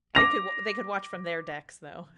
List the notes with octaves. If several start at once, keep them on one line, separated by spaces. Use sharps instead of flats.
D6 A#6 F7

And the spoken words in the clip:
They could they could watch from their decks though.